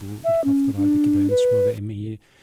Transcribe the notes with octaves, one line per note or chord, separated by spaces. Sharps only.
E5
C#4
D4
B4